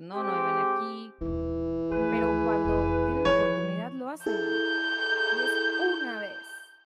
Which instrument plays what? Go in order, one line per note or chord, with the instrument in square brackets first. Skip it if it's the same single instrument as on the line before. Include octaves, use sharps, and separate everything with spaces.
[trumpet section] G#3 C4 G4
[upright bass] D#1 D#4 [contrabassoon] E3
[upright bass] D2 F3 [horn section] G#4 B4
[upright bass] F1
[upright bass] D#3 F3 [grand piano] C#5
[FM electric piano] E4 G#4 A4 [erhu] G6